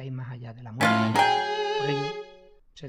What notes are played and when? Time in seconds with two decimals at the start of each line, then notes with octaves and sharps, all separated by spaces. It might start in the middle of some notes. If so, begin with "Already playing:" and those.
0.81 A2 C#4 F4 F5
1.16 F#3 G#4 G5